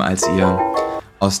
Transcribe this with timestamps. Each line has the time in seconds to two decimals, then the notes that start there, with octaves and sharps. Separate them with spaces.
0.22 F4 G#4 A#4 E5 A#5 C6
0.41 C#4 B4 C#5 A5 B5 C6
0.58 E4 G5 A5
0.74 G#4 A#4 D#5 F#5 C#6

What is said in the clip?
als ihr aus